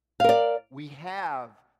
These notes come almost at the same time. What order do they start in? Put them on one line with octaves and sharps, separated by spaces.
F5 A#4 D5